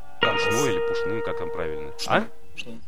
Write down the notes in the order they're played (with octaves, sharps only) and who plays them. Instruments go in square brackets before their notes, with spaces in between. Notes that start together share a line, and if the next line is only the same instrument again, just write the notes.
[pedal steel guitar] A#4 D#6